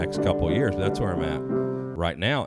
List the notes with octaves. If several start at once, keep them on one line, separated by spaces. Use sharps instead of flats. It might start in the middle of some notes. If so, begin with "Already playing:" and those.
Already playing: D3 G3 D4
D3 G3 D4
D3 G3 D4
D3 G3 D4
C3 G3 C4
C3 G3 C4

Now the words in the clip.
next couple of years. But that's where I'm at right now.